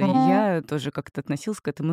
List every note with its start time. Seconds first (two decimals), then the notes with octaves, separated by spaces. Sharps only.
0.01 G3
0.07 F#3
0.13 C4